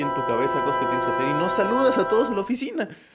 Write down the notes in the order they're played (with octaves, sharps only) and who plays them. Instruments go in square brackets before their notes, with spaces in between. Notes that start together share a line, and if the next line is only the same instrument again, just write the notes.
[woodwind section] B2 F3 F4 E5 G5 B5